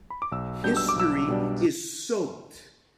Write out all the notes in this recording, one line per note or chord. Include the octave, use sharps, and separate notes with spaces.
B5
D6
B1 E6
B2 G3 D4 G6
E6
D6
B1 E6
B2 G3 D4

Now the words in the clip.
History is soaked